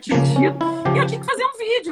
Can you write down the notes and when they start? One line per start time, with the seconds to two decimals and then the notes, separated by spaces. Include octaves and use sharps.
0.11 C#3 F3 A#3
0.36 C#4
0.61 E4
0.85 C#3 F3 G4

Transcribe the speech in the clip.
tinha tido. E eu tinha que fazer um vídeo.